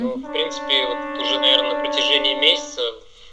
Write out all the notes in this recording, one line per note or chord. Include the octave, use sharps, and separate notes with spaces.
C#4 D4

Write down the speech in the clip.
ну, в принципе, вот уже, наверное, на протяжении месяца